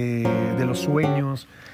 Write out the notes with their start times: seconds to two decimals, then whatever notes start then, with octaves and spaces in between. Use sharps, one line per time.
0.25 F#2 F3 F#3 C#4 A#4
1.03 C#4 G4 A4 F#5